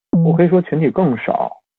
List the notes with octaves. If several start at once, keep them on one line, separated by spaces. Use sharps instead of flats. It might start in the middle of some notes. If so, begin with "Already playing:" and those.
E3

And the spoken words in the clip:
我可以说群体更少。